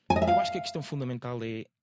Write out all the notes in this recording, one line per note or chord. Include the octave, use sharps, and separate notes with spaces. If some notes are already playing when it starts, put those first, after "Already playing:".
G#5
D#5
E5
F5